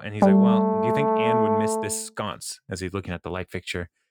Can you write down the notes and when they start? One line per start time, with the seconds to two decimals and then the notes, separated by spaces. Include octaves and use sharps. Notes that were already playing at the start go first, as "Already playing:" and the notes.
0.22 G3 A3